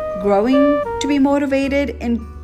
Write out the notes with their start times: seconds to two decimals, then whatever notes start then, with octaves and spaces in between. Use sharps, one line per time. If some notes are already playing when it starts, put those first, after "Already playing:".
Already playing: D#5
0.53 D5
0.85 A#4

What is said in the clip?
growing to be motivated and